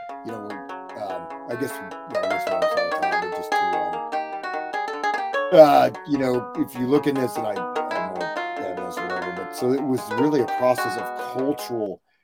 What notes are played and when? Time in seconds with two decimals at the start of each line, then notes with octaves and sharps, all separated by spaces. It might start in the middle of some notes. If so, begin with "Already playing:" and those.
Already playing: F5
0.09 C#3
0.29 B3
0.50 C#3
0.69 F#3
0.89 C#3
1.10 E3
1.30 C#3
1.51 A3
1.70 C#3
1.91 E3
2.10 C#3 D#5
2.23 E5
2.30 F#3 F5
2.47 D#3 E5
2.62 D#5
2.71 A#3
2.77 D5
2.91 D#3 C#5
3.02 G4
3.11 F#3 G#4
3.22 A4
3.32 D#3
3.52 G3 G#4
3.73 D#3
3.93 A#3
4.12 D#3 G4
4.32 G3
4.43 F#4
4.54 D#3
4.73 G3 G#4
4.88 A4
4.93 D3
5.03 G#4
5.14 A#3 G#4
5.18 G4
5.33 D3 C#5
5.54 G3
5.74 D3
5.94 F#3
6.14 C#3
6.34 B3
6.55 C#3
6.75 F#3
6.95 C#3
7.16 G#3
7.36 D#3
7.56 B3
7.76 D#3 A#4
7.91 G#3 E4
8.16 D#3 D#4
8.36 F#3 F4
8.56 D3
8.77 B3
8.97 D3 F4
9.10 F#4
9.16 F#3
9.22 F4
9.36 D3
9.58 D#3
9.78 C3
9.98 G#3
10.11 B4
10.17 C3 A#4
10.39 D#3
10.48 G4
10.58 C3
10.78 G#3 F#4
10.98 B2
11.19 B3
11.39 B2
11.59 G#3